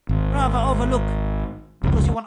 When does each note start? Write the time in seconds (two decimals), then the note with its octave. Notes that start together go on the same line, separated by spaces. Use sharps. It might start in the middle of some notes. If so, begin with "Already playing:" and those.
0.09 G#1
1.84 F1 C#2